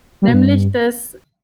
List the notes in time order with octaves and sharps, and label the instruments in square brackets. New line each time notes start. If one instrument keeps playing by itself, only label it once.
[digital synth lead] G3
B2
G2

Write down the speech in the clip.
nämlich das